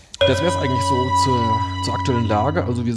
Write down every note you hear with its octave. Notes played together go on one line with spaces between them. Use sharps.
F#2 C#5 B5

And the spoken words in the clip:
das wäre es eigentlich so zur, zur aktuellen Lage. Also wir